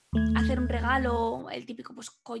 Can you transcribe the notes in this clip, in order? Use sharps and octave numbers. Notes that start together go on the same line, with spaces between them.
D#2 A3 G#6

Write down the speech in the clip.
hacer un regalo, el típico pues,